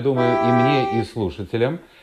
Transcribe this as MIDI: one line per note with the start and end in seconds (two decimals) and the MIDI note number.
0.16 0.76 64
0.16 1.01 67